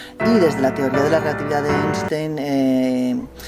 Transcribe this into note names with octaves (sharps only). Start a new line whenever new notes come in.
B1 A2 F#3 A3 E5
B1 A2 G3 D5
A1 G2 F#3 A3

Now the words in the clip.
y desde la teoría de la relatividad de Einstein eh,